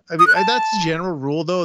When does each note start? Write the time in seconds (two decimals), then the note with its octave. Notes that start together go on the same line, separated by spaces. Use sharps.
0.19 D#6
0.27 F#6
0.35 A5